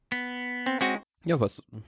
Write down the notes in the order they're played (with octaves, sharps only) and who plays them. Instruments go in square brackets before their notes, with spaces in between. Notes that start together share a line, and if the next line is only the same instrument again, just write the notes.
[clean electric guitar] B3
[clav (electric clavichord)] C4
[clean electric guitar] G#3 C#4 [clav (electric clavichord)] C4 F#4